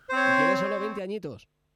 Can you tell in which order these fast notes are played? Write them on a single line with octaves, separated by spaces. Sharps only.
C5 C4 C#5